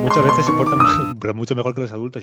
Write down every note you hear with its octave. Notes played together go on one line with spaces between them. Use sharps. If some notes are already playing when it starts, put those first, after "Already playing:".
Already playing: G#3
C6
B2
C6
D#3 C#6
D6
G2 D#6
E6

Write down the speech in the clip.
muchas veces se portan pero mucho mejor que los adultos.